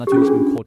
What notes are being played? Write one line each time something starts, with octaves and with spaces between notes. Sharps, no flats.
C#4 D4 F4 G4 G#4